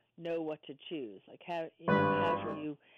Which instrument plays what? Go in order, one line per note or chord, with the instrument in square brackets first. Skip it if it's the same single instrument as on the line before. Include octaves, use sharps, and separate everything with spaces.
[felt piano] G#1 G2 [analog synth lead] B4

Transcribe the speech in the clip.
know what to choose. Like how you know how oh, sure. do you